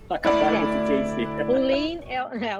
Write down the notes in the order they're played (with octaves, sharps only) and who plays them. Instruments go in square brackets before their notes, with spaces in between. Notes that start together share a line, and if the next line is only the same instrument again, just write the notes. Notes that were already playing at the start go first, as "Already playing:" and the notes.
[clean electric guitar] D2 A3 B5 [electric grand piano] E4 D5